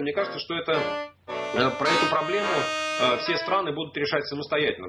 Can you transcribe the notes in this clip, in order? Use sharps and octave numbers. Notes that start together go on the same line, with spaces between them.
C3 F3 A#3 C#4
G#2 F3 G#3 C#4 D4
B2 F#3 A3 D4
G#2 E3 A3 C#4 D#4
D#4
A2 F3 A#3 C#4
C#3 E3 A3
E4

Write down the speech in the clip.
Мне кажется, что это э, про эту проблему э, все страны будут решать самостоятельно.